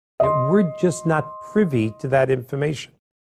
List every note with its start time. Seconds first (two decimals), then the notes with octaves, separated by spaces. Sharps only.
0.20 D#5 C6